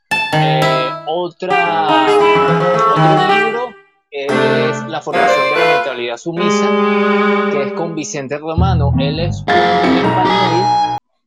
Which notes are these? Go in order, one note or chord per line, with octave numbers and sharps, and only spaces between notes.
A5
D#3
E4
G4
G#2
D#4
G#4
E4
F2
E3
F3
A3
D#3
F#4
G4
C3 A3 D4
E2 G2 D3 F3 F#3 A#3
C5 D5
A3 F4 B4
G3 G#3
E2 B2 E3 F3
D#3 A#3 C4
G1 G#2
F#2 G#4 F5 A6
C4 E4 C#7
B1 A4 A#5
G4 G#5
G#5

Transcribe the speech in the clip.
Eh, otra, otro libro es La formación de la mentalidad sumisa, que es con Vicente Romano. Él es un español,